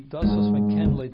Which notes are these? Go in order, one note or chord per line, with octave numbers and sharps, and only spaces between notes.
G#2 G3
C#3